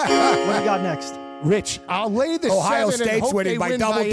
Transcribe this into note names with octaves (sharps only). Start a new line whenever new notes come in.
C#4 F4 G#4 A#4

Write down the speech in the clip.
what do you got next? Rich, I'll lay the Ohio seven and State's hope winning they by win double eight.